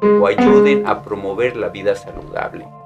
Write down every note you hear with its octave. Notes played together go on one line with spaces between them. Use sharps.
G#3
B3
G#3